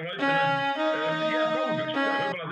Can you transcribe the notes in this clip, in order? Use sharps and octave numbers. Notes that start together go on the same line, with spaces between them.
C#4
D#4
C#4